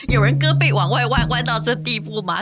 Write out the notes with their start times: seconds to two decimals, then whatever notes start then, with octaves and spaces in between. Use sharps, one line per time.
0.09 C#3
1.17 D#3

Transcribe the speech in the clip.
有人胳膊往外弯弯到这地步吗？